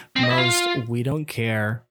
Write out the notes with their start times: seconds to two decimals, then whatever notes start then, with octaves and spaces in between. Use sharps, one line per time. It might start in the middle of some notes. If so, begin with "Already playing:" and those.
0.16 C4
0.23 D#5
0.31 E4
0.38 F4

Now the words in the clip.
most we don't care.